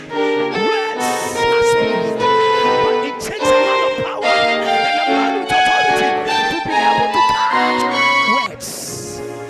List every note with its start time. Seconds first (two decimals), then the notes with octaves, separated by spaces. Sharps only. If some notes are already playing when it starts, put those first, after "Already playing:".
0.12 D4 G4 A#4
0.55 A4
0.95 B3 D#4 F#4 A4
1.36 A#4
1.77 A3 C4 D#4
2.18 A4 B4
2.59 B3 D#4 G4
3.41 D4 G4 A#4 C5
4.23 A#3 D#4 G4 D#5 F5
4.65 F5 G5
5.06 A3 C#4 F#4 A4
5.47 F#5 G#5
5.88 A3 D4 F#4
6.28 G5 A5
6.70 A3 C4 D#4 G#4 G#5 A#5
7.11 A5 B5
7.52 B3 D#4 F#4 A#5 C6
7.93 B5 C#6